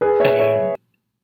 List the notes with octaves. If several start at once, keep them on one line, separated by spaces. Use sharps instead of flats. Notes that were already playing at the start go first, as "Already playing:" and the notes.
G#4 B4
C#5 E5
C#5 E5